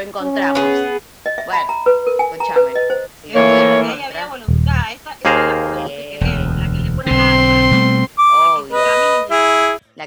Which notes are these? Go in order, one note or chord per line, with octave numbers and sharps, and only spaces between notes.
C#4
B3 G#4
D#5
E5
B5
A#5
B4
A#4
G#5
A#5
B4
D#5
C5
E3 A3 A#3 C#5
D#1
D#2 A#3 G#4 C5 F5 A#5
E1 D2
B1 D3 C4 C6
B2 G3 A3
D6
B4 D#5
E4 G#4